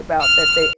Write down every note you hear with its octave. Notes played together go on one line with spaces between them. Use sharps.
F6